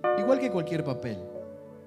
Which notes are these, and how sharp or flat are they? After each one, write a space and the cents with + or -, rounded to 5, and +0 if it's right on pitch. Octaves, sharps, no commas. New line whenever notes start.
F#4 -45 D5 +40